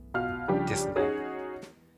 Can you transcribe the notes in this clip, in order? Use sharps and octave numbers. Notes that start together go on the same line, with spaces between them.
B2 F4 F5 F6
C#3 F3 G3 D4 G4
C#4 D#4 F#4 G#4 C#5